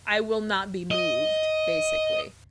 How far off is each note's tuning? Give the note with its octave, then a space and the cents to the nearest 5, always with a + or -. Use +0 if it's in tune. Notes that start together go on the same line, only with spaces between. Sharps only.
D#5 +10